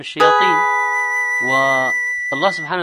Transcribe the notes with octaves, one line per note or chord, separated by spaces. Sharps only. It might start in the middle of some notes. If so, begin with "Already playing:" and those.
G#4 B4
B6